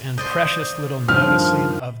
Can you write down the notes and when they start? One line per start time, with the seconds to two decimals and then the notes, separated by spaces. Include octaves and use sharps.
0.18 C5 D5 D#5 G6
1.08 G2 D#3 F3 F6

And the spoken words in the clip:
and precious little noticing of